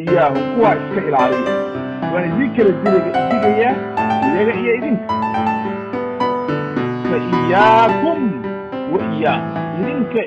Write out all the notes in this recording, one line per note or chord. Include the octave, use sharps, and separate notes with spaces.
D3 C5
C4
D3
G3
C4 D5
C5
G3 D5
C3
E3
A2
C4
G3 E5
C4 F#5
E5
A2 F#5
G3
A2 A5
G5
G3 A5
F#3
A3
A2 B5
A5
A2 G5
A5
G3
B3
B3 B5
D3
B2
B2
B2 B5
B2 B5
G3 A5
G3
G3
C4
A2
E3
E3
B3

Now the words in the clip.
iyaahum kuwaa iska ilaaliya. Waan idin kala dig digayaa iyaga iyo idinka. Fa iyaakum wa iyaahum idinka